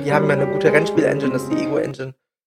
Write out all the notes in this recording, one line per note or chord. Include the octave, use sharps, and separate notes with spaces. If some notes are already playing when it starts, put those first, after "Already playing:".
Already playing: C#4
G3
G4
G#3
C#3
C4
D#4